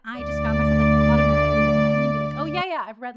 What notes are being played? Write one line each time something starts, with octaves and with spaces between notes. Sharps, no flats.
D2 D5